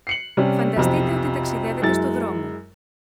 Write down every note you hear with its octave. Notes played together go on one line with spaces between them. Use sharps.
C7 C#7 F#7
C3 G3 C#4
B1 F2 C3 F3
F#2 G#3 E4 A6